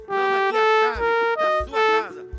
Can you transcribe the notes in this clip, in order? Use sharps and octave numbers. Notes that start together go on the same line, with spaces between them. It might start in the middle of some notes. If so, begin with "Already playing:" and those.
G4
A4
A#4
D#5
A4